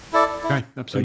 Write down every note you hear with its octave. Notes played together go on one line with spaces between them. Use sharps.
E4 A4 D5
E4